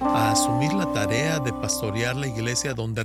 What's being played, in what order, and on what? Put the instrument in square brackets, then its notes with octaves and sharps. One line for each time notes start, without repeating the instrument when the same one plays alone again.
[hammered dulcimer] C4 D4